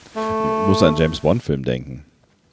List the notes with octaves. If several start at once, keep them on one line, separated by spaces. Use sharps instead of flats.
A3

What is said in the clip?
Ich muss an James Bond-Film denken.